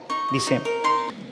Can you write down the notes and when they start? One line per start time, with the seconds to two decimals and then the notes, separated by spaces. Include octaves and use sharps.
0.10 D#4 C#6
0.28 D#5
0.47 D#4
0.65 A#4
0.84 D#4 C6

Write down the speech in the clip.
Dice,